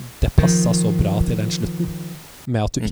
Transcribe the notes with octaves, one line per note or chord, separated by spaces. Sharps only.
D#3 F3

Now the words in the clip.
det passa så bra til den slutten. Med at du Mm.